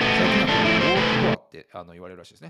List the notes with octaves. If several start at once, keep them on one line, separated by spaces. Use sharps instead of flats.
B2 A3 B3
C4
A2 F3 A3 D4
E4
C5
C3 E3 A3 B4